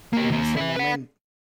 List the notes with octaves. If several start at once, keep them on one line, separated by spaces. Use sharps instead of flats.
A#3 G4
D#2 A#3
E4 B4
B4 F#5